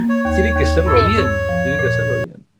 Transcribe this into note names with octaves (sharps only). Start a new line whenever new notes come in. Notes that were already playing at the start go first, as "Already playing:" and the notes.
Already playing: A#3
C#5
D#2 C#5
D#2 C#5
G2 A4
C4 C#5
F3
A#2